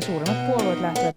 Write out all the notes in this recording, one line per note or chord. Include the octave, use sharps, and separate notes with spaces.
C3
B2
D#3
B3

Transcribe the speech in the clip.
suurimmat puolueet lähtevät